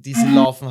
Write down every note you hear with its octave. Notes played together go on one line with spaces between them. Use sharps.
A#3
C#4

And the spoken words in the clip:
die sie laufen